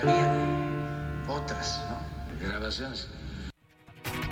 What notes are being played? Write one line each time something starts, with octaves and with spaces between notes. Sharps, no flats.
D3 F4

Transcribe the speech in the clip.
habían otras grabaciones.